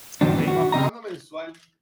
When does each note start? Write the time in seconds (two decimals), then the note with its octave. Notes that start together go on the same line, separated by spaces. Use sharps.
0.21 F#2 A#2 D#3 F3 F#3 D4
0.35 E3 B3
0.48 F#4
0.72 C#3 C4 D#5 A#5